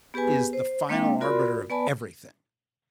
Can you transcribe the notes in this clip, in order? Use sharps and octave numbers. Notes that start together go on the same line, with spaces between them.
B3 G4 G#4 B4 G#5
C5
G#3 A#3 C4 D4 F5 G5
F4 F#4 A#4 D5 B5 C6
B3 B4 D5 G#5 A5 B5